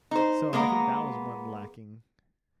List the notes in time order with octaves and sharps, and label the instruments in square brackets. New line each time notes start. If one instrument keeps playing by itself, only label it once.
[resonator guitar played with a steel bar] D#4 C5
G#3 A#3 B3 A#4